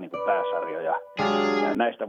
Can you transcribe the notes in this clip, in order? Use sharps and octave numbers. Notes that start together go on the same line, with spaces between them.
B4 D5
F#3 G#3 D4 G4 G#4 F5 A6